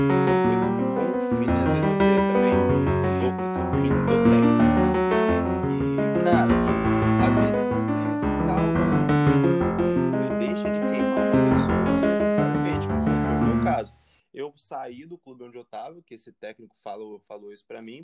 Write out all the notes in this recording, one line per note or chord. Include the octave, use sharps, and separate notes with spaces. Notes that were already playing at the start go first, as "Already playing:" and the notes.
Already playing: C#3
F#3
F#3
A#2
G3
C4
B3
B3
A#2
F2
D#3
G3
G3
G3
B3
F#2
C#3
F#2
F#3
F#3
F#3
F2
C#3
F#1
A#3
A#2
D4
D#2
F#3
F#3
A3
F2
F#3
C#3
C#3
G#3
F3
A#2
A#1
A1
A2
A2
B1
G#3
B3
A2
D4
D4
C#2
E3
E3
G1
D3
D3
C#3
F3
F1
F3
C3
G#3
G#3
G#3
G#3
C4
C4
G#3
C3
F1
F1
C#4
G#3
G#3
D3
D3
G2
D2
D3
D2
A#2